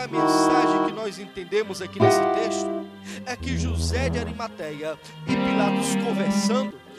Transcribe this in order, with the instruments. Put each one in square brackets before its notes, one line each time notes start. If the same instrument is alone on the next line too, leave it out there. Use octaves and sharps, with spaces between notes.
[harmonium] D#3 E4 F#4
[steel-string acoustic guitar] E4 F4 G4 A#4 D#5 F#5
[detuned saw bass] E2
[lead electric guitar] G3 [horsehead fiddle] A#3 [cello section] C4
[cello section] G#3 [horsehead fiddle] D5 B5